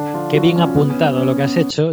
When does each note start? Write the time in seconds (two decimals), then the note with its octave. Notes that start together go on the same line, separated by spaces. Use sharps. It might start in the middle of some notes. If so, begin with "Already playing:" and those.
Already playing: D3 D4
0.14 F3 F4
0.34 F#3 F#4
0.45 F3 F4
0.56 C#4
0.66 C#4
0.76 B3
0.90 C#4
1.04 B3
1.17 C#4
1.39 B3